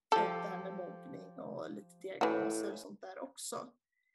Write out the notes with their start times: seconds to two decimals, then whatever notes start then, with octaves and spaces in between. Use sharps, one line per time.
0.12 F3 G4 A4
2.21 A2 E3 F#4